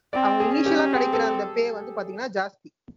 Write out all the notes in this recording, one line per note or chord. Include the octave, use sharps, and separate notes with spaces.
C4 D5
G#4
C#4
G4
C4 G#4
A4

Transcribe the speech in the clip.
அவங்க இனிஷியலா கிடைக்கிற அந்த பே வந்து பாத்தீங்கன்னா ஜாஸ்தி.